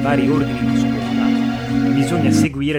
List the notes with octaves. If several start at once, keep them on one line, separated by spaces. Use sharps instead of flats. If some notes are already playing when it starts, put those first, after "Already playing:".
Already playing: B2 A#3 C#4 F5
F#5
G#2 D#3 A#3 C#4 F5